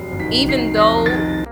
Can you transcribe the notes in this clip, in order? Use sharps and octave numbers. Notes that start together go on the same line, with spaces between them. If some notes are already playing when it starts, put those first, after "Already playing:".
Already playing: F1 F#3 C7
D#3 B6
D#3 C7
F1 A#6
D#3 A6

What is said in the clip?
even though